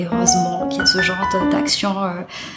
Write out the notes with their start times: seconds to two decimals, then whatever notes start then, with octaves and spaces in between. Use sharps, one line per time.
0.12 A#3
0.27 F#5
0.60 C#4
0.80 F#6
0.99 A6
1.22 B5
1.40 D4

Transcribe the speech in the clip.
et heureusement qu'il y a ce genre d'action euh,